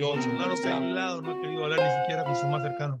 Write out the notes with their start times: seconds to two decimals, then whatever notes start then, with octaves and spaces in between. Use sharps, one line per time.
0.14 D2 B3 C4 A#4
0.63 C4 G4 E5
1.23 F#4
1.78 C5 F#5 G#5
2.26 F4 F5 B5